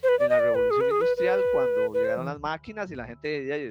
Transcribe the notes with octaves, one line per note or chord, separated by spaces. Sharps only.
C5
B4
D5
D#5
D5
B4
G#4
B4
G#4
B4
B4
B4
C5